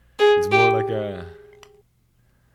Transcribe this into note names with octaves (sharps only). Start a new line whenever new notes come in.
G#4
G4